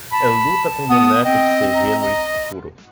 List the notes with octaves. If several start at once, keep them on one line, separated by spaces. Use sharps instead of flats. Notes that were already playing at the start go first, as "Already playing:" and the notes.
A5 B5
B3 D#6
C4 D#5 G5
A#5
D#5